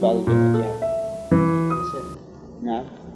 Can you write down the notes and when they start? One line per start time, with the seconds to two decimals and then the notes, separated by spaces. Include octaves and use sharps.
0.01 F#3
0.27 A#2
0.54 A4
0.82 E5
1.31 E3
1.70 D#6